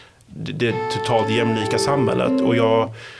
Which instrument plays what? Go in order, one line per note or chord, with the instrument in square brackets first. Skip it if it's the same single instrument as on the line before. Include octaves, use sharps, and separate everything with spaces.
[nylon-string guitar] B2 [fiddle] A4
[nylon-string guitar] C#4 A5
[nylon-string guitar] G2 E4 G5 [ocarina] G4
[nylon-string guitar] C4 A#4 [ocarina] C#5